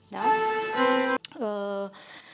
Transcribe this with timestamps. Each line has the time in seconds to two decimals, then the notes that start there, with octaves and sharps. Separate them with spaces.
0.19 A4 A5
0.76 C4 B4